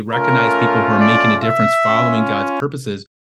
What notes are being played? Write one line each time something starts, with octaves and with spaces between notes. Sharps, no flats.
A3 C#4 F4 A#4
D5
E5
C#4 F4